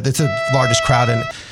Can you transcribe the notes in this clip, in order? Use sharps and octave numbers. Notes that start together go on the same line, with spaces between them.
E5